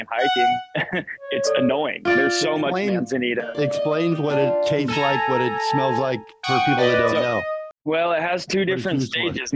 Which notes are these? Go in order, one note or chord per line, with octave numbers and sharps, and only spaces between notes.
F#5
C#5
A4 D5 C#6
F4 D5
A#3
D5
D#5
G4
D4
F4
A4 G#5 A#5
F#5 G5 C#6 D#6
B4 D5 D#5
D#5